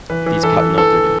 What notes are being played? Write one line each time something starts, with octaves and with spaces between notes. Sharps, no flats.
E3 B4
E3
E3 A4
E3
E3 A4